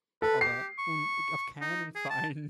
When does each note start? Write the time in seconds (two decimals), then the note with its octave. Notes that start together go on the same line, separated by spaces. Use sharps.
0.22 A4 B4
0.41 G4 C7
0.78 C#6
1.61 D#4
1.95 G#4
2.10 A5